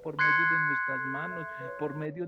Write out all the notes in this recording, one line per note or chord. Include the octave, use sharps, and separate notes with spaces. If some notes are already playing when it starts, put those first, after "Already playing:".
C6 F#6 G#6 C7 C#7